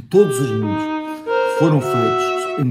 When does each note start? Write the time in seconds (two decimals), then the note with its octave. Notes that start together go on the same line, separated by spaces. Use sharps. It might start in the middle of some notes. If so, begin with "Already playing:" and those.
0.14 G4
0.65 D#4
1.28 A#4 C5
1.80 F#4 E5